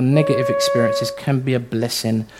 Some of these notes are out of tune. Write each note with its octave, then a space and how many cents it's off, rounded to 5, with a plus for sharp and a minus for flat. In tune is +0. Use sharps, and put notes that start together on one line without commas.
C#5 +10